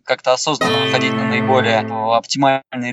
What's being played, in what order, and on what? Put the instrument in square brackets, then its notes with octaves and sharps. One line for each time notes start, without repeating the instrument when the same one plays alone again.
[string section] A2 C3 [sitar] A3 D#5